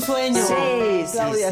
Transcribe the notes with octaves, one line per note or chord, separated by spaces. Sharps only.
E5
F#3
C#5
E5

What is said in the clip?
sueño. Sí, sí, Claudia